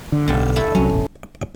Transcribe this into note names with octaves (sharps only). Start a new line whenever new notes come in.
D3
B1 D3 G3
A3 E4 A4
C2 F#3 C#4
E1 A1